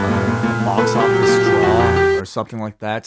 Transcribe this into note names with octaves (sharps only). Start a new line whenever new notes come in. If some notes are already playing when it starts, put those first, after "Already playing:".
Already playing: G2 A4 B4
A#2
A#2
A#2
A#2
A#2 A4 B4
A#2 G4
F#3
G4
A#2
F3 G4
F2 F#4
F2 G4
G4